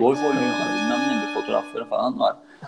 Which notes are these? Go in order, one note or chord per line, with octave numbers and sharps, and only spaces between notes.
D4 G#5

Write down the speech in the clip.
golf oynuyorlar. Evet. Bilmem ne bir fotoğrafları falan var.